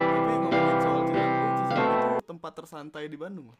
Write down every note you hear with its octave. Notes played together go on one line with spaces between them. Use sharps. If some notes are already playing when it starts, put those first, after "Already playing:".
Already playing: C3 E3 G3 D5 E5
C3 E3 G3 F5
C3 G3 C4
F5
B2 A3 C4 E5